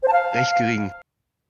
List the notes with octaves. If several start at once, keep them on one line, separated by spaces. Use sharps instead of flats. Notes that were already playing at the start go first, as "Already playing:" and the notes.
C5
A5
F5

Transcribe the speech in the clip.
recht gering.